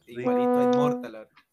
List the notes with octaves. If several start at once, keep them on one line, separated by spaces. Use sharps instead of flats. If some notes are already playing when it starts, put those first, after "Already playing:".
B3